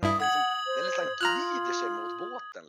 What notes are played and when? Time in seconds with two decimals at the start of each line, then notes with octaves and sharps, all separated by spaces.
0.03 G2 E4 D#6
0.20 F#5 D#6 G#6 F#7
0.66 C5
1.21 F4 A#5 F6 F#6